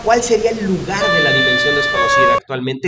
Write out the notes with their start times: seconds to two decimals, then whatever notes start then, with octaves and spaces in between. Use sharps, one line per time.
1.00 D5
1.96 C#5